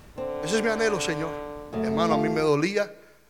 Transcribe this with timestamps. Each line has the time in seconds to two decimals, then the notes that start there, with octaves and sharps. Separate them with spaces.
0.18 D3 C4
1.73 F#2 C#3 A3
2.09 F3 G4 F5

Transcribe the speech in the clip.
Ese es mi anhelo, Señor. Hermano, a mí me dolía.